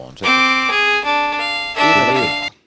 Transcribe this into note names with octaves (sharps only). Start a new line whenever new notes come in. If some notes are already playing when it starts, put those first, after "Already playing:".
C4 D6
G#4
D4
F5
D4 E5
F5